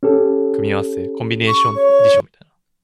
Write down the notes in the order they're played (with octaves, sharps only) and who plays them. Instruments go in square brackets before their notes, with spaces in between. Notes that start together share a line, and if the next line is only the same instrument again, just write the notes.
[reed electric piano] C#4 G4 A4
[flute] C#6
C#5